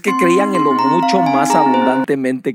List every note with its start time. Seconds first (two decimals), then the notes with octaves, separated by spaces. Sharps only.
0.07 C4 C6
0.23 C4
0.39 D#4
0.55 G#4 C6
0.71 C4
0.79 A#5
0.86 C4
1.02 C4 F5
1.18 C4
1.26 G#5
1.34 D#4
1.50 G#4 A#5
1.66 C4
1.74 C5
1.82 C4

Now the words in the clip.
que creían en lo mucho más abundantemente